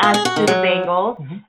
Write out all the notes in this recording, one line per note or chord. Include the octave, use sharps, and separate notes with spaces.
F4
G#4
F#4
D#3
F#3